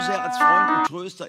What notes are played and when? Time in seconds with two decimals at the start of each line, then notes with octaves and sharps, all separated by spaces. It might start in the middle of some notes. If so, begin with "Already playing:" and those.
Already playing: B3
0.40 D4
0.68 D#4